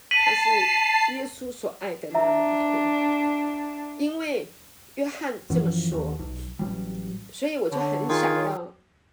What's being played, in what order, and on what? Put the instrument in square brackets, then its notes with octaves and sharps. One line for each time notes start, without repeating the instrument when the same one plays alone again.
[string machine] A5 C7 [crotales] B6 D#7 F#7
[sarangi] D4 [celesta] E5 A#5
[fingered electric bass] F#2 E3 F3
D#2
B1
A1 F#3 G3
[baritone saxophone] D3 [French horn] C#5
[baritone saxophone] D#3 [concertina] F4 G#4